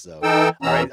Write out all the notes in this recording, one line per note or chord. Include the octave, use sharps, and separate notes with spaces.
E3 D#4 A4 G5 E6
E2 E3 C#4 A#5 E6